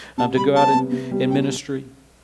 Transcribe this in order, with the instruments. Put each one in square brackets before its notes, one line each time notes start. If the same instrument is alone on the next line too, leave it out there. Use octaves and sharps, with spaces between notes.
[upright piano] C3 [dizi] A5
[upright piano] G3 [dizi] B5
[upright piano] B3 [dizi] A5
[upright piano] C3
C3
G3
[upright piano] B2 [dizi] G5